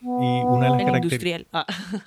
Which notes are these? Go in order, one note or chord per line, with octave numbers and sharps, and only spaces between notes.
B3